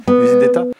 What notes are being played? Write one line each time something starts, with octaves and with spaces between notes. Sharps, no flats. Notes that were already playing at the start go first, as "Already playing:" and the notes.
B3